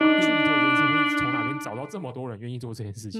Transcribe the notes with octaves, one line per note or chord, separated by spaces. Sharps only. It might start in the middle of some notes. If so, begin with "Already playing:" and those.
D4 D#4 D6